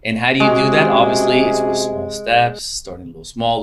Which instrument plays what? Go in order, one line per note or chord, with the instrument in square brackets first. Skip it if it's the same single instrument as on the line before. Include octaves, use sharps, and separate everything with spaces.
[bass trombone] C3 [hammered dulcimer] G#3 [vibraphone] C#4 F#4 D6 [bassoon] G#4